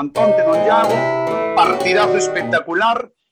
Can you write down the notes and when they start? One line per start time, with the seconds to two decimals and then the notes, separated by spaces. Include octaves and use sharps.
0.15 C3 D#4
0.53 E3 G#3 C4
0.84 F4
0.89 C3 E4
1.27 E3 A3
1.64 F#2 F#4
1.73 G4
1.80 F#4
2.02 D#3 G3 C4
2.39 A#2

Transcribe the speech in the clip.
Antonte Don Iago, partidazo espectacular,